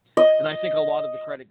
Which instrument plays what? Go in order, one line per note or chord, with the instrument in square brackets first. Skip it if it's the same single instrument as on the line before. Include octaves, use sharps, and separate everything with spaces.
[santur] D#5